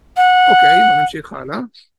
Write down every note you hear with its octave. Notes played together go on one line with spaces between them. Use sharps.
F#5